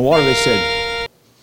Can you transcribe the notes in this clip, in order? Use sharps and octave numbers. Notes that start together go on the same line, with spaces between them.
A#4 F5